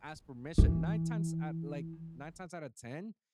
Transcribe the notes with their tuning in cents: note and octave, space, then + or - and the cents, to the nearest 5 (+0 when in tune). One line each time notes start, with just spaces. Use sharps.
E3 -10